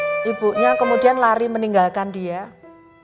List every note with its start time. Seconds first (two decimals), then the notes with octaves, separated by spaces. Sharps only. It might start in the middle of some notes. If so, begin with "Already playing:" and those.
Already playing: D5
0.54 D#5
0.81 C5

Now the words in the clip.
ibunya kemudian lari meninggalkan dia.